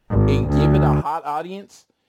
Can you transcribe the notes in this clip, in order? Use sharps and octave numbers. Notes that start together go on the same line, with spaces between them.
G#1
D2